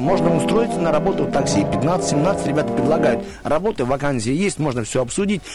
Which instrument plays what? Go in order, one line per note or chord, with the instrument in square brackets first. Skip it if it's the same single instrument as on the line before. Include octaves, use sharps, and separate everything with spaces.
[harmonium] E2 E3 G3 A#3
A3
A3
E2 E3 G3 A#3
C#4
F2 C#3 E3 G3 A#3
D4
F4
F2 C#3 E3 G3 G4
A4
G4
A#2 G3 E4
D4
C#4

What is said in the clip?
Можно устроиться на работу в такси. 15-17 ребята предлагают работы, вакансии есть, можно все обсудить.